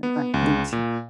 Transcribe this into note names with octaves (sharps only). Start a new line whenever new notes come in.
B3
C#2
A#2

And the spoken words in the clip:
ouais, délicieux.